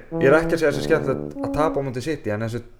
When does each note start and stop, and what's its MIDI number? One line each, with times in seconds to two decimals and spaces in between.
0.12 0.59 52
0.71 1.28 38
1.36 1.74 61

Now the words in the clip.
ég er ekki að segja þessi skemmtilegt að tapa á móti City en þessu,